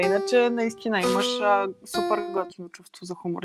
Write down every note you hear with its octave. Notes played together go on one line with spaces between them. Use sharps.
G4
B3
F4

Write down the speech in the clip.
Иначе наистина имаш а, супер готино чувство за хумор.